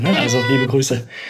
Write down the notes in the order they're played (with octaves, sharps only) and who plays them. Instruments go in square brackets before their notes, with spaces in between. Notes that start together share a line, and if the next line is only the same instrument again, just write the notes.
[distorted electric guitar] C5
D#4
D4
B4